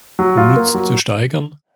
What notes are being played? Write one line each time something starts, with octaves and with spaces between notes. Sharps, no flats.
F#3
F4
A#3
F#3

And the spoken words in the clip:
um Nutzen zu steigern,